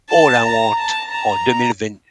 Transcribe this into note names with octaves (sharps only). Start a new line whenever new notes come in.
A5
A#5
A5
A#5